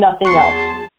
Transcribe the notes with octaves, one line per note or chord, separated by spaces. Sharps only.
E2 G#4 A5 C6 C#6 F#6 C#7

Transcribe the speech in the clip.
nothing else.